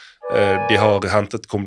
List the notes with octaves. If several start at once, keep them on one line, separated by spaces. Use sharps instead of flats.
A#4 B4 D5 G#5